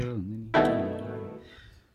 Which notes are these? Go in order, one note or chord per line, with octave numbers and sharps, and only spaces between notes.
C2 B2 D#3 A3 E4